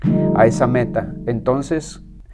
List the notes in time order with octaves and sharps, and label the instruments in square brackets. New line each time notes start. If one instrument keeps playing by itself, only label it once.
[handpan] D3 F3 G3 A3 D#4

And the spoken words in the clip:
a esa meta. Entonces,